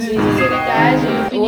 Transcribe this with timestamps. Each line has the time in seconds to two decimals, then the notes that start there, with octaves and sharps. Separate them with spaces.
0.16 G#1 F2 G#2 B2 D#3 F3
0.37 D#6 G#6 C7 E7
0.51 F#4 D#5 G5
0.74 C#2 D#3 G#3 C4
1.07 G3 A3 C4 G4 A#4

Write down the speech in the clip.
de- Sinceridade e opinião.